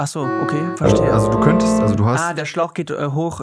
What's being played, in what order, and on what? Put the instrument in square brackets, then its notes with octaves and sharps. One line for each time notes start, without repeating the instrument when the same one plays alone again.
[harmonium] A2 F#4
[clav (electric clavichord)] A#1 A4 [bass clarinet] A2 [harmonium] F3
[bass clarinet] A3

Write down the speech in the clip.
Achso, okay, Also, verstehe. also du könntest, also du hast ah, der Schlauch geht äh, hoch.